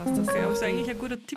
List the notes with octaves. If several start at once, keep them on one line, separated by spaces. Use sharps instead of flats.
C4
G#3
C#5
A#4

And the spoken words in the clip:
heißt, dass okay, du auf, die,